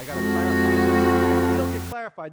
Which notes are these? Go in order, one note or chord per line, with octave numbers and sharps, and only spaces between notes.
F2 G#3 F#4